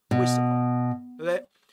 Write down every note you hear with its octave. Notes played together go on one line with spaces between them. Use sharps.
B2